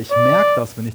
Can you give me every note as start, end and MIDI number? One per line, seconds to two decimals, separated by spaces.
0.11 0.60 74